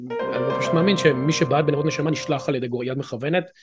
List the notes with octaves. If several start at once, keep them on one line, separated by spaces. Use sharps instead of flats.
A#4
C3 G3 A#3 C5
A#4 D5
C3 G3 A#3 C5
C5 E5
C3 G3 A#3 C5
C3 G3 A#3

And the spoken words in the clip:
אני לא פשוט מאמין שמי שבעט בנרות נשמה נשלח על ידי יד מכוונת